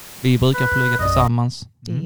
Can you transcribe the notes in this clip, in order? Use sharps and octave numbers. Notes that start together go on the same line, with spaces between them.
B4
A#1 F#2 D5 D#5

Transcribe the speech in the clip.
Vi brukar plugga tillsammans Det är Mm.